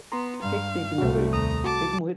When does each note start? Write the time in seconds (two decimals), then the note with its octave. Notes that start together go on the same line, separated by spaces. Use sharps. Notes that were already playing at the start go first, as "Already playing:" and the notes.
0.12 B3 A#5 C6
0.42 G2 F5
0.98 C2 A3 F#4
1.33 D#2 A#5 D#6
1.64 F#4 A5 D6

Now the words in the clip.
o que, é que tem que morrer? Tem que morrer